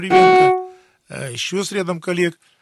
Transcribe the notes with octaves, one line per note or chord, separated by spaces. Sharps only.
F#4